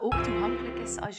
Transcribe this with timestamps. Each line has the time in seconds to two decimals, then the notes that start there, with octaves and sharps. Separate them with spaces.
0.12 C2 E3 F3 C4 G#5 E6